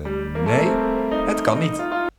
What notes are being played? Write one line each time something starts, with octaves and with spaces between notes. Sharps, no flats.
G3
A#3
A3
A#3
C4
D#4
D#4
F4
F4